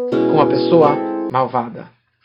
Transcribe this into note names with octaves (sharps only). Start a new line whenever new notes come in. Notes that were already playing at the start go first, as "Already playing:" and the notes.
Already playing: B3
B2 G#3 C#4 E4
G#3 C4 E4 A4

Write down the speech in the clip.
com uma pessoa malvada.